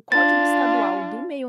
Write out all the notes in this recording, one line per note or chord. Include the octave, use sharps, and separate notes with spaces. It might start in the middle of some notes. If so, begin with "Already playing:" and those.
D4 F4 A6